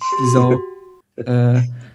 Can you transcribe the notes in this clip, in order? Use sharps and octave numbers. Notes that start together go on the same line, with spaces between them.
C6
G4
F#4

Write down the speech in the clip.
Die Sau. äh,